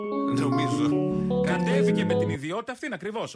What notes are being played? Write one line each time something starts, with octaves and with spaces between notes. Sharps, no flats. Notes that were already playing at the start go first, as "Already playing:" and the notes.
Already playing: G#3 C#6
C#4
B2
F4
D3
F#3
D2
B3
F3 A5
G#3
G#2
B3